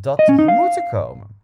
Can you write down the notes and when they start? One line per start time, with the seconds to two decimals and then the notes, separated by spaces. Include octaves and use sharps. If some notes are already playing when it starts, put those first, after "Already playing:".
0.19 D#5
0.29 C#4
0.39 D#4
0.48 F5